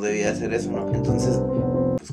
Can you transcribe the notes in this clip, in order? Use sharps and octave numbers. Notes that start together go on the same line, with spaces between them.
F3
G1
G1
G2
G3 D4
C2
C2 B3
C3 C4
B3
C3
C4
F1
B3
F3 C4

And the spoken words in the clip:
debía hacer eso, ¿no? Entonces, pues